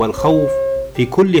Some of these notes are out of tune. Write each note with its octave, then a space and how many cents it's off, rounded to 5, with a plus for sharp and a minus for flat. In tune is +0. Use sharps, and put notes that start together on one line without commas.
C#5 -45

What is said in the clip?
والخوف في كل